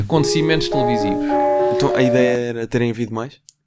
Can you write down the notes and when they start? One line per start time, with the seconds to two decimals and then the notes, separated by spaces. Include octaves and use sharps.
0.11 F4 G#4
0.41 F4
0.71 G#4 D#5 G#5
1.01 D4
1.29 F#4 D5 G#5
1.59 F#4
1.89 D5 F5
2.18 B3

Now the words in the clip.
Acontecimentos televisivos. Então a ideia era terem havido mais?